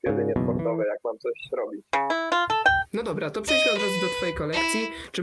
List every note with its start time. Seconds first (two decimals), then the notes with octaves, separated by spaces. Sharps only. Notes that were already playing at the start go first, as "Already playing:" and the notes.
0.06 G#2 C#3
0.36 F#1 B1 E2 B2
0.59 E3
1.93 C#3
2.10 E4
2.32 F4
2.50 A4
2.66 G5
3.47 D#5
3.77 B4
4.53 E4